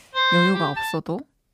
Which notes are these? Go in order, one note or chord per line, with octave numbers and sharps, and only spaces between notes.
C5
G4
A5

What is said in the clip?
여유가 없어도,